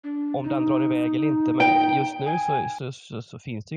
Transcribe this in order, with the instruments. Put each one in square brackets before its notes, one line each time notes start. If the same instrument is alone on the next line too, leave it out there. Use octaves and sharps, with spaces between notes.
[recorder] D4
D#4
[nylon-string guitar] G5
[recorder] G#5